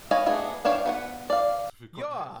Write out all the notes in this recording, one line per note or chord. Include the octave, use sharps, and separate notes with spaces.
B4 C#5 D#5 F5 G#5
A3 B3 D4 G#4
E3 D4 C#5 F5 G5
B3 B4 F#5
D5 F5